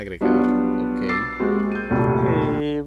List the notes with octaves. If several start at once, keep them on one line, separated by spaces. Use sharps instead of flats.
F#3 G3 B3 D4 F4 F#4
D6 E6 A6 C7
G#3 A#3 C4 F#4 G4
G6 D#7
F1 D#2 A#2 A4